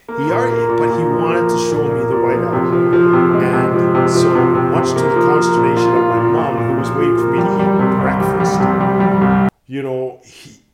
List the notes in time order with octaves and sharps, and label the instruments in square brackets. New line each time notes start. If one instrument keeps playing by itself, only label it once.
[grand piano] A#3
A#2
A#3
A#2
A#2
F3
A#3
A#3
A#2
A#3
A#2
F3
C3
F3
F3
C3
G#3
C3
F3
C3
F3
C3
C3
C3
A#3
F3
A#3
A#2
F4
F4
A#2
A#2
A#2
F3
F3
A#3
G3
G3
C3
C2
G3
G3
C3
G3
G3
C2